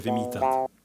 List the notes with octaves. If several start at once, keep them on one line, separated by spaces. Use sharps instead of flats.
B2
C3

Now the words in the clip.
vymítat.